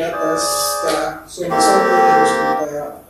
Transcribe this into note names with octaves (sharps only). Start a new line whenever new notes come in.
G#4 C5 D5
A#3 C4 G4 A4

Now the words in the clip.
tästä. Suomen saatiin eduskunta ja